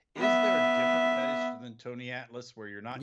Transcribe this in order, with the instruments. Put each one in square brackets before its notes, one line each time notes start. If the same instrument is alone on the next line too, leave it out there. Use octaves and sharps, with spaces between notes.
[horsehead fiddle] B3 E5